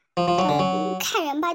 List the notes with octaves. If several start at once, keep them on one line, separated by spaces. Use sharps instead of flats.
F3
F3
F#3
D3
F#3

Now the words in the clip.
嗯，看人吧。